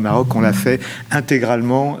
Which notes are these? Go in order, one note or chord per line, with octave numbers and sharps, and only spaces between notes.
D3
B2
F#3
G3
A#2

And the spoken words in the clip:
Maroc, on l'a fait intégralement